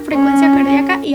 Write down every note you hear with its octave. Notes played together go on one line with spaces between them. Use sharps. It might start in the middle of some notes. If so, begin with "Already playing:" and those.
C#4